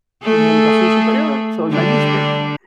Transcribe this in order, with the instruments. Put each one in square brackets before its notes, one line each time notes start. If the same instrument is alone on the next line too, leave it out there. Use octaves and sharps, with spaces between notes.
[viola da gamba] A3 G#4 A4
D3 G3 D4